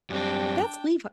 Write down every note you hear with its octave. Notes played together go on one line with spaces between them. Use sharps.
F#2 G3 C4 D4 G5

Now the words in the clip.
That's Levi.